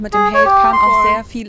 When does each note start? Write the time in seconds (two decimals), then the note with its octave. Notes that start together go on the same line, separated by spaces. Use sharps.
0.12 G#4
0.34 C#5
0.45 G4
0.73 C6